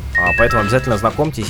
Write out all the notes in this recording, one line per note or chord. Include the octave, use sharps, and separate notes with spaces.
A#6
E7
G#6
E6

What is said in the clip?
а, поэтому обязательно знакомьтесь,